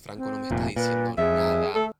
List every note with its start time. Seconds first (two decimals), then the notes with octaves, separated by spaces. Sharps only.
0.17 C4
0.51 F1 A#2
0.76 A#2 B4
1.18 F2 G#4 E5
1.75 A3 A4